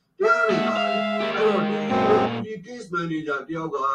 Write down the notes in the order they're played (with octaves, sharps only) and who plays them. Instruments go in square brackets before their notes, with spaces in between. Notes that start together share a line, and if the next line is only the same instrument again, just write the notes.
[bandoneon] E5
[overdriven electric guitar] A#2 F#5 [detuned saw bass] G#3
[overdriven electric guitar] F5
A#3 G4
[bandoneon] F#2 C4 [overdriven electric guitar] A#2 B3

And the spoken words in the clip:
တရားနဲ့ငါလေအဲ့တော့ဒီ refugee case manager တယောက်က